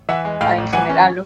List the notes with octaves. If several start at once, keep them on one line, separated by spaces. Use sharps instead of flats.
E3 E5 F#5
G#3
A2 F5 G5
A1
E3 F#5 G#5
C#4